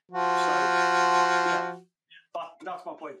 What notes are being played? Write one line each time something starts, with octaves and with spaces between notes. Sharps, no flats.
F3 F#4